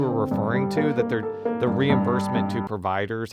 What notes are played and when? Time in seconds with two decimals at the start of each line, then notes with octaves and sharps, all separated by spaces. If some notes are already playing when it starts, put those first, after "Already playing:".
Already playing: D3
0.09 C4
0.31 G2
0.54 G3
0.77 A#3
0.99 A#3
1.23 A4
1.45 A#3
1.67 G2
1.90 G2
2.13 G3
2.35 G2